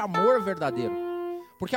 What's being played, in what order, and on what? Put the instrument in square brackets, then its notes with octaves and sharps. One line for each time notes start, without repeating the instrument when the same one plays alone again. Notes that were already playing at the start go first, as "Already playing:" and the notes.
[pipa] A4
[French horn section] F4